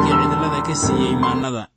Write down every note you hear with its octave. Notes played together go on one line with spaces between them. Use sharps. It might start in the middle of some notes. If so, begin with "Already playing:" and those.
Already playing: E1 E2 D3 G3 A5 C6
E6
E1 D2 C3 G3
C6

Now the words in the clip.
kii cidlada ka siiyey maannada